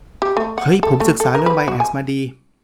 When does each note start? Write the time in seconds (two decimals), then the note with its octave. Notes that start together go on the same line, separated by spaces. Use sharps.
0.22 G4
0.37 A3
0.58 F#5
0.83 A4
1.00 A3
1.20 A4
1.35 A#4
1.46 B4
1.68 F#4
1.80 G#5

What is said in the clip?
เฮ้ย ผมศึกษาเรื่อง bias มาดี